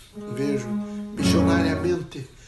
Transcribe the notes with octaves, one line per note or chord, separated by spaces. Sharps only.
G#3
F2 A2 F#3 C#4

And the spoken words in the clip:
vejo, missionariamente